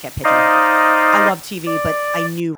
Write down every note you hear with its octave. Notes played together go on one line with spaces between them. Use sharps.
D#4 C5 D5 D#5 F5
D5